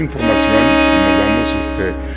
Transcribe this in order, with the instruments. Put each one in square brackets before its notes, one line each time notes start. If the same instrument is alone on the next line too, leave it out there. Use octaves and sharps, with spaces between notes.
[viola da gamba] C#4 D#4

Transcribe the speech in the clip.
información y nos vamos este,